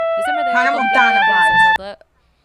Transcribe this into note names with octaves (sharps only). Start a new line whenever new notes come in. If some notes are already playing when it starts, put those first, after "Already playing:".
Already playing: E5
F#5
F5
G5
A5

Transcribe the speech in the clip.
Yo siempre tenía Hannah de Montana princesa, todo-